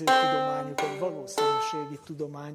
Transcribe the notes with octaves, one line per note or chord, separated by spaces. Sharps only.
C4
G3
A4